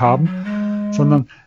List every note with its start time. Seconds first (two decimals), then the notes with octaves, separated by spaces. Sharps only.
0.04 F#3
0.25 F#3
0.45 G#3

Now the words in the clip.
haben, sondern